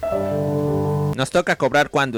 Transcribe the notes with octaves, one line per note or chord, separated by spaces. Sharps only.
E5
G2 D5
D3
D3
G2
D3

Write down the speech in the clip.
¿Nos toca cobrar cuándo?